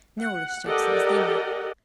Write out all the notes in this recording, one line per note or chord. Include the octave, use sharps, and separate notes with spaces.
F#5
G4 A4 A#4 D5 D#5 F#5